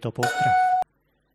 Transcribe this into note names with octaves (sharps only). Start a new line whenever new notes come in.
F#5